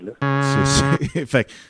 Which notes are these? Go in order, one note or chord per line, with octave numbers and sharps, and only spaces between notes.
C#3